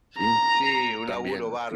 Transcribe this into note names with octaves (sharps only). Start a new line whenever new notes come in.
A#5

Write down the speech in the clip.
¿sí? Sí, un También laburo bárbaro.